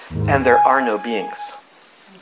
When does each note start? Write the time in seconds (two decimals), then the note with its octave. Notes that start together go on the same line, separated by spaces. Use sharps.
0.10 D#2 G#2
0.41 G#5